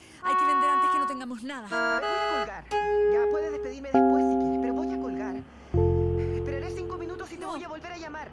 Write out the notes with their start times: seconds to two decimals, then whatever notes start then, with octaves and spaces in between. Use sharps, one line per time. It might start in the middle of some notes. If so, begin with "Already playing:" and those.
0.24 F#4
1.71 A#3 E4 F6
2.02 G#4 E5 F#6
2.71 G#4
3.94 C4 G4 F5 G#5
5.74 F1 F4 A4